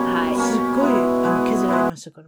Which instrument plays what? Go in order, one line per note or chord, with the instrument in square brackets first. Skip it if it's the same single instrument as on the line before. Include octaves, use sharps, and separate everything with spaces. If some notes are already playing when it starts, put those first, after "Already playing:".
Already playing: [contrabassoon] B2 [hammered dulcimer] G3 A#3 C#4
[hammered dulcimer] G3 A#3 C#4
[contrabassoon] B2 [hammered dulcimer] G#3 B3 E4 G#4
[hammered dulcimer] G#3 B3 E4 G#4
G#3 B3 E4